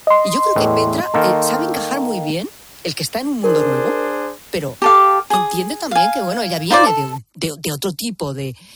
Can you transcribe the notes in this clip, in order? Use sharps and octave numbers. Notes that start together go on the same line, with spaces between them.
D#5 C6
E2 A2 E3
D#3 A#3 A4
D4 G#4 A#4 C5
G4 A4 F5
G#4 D#6
F5 G#5
D#4 F4 C5 D5
A4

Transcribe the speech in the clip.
Y yo creo que Petra eh, sabe encajar muy bien el que está en un mundo nuevo, pero entiende también que, bueno, ella viene de, un- de, de otro tipo de,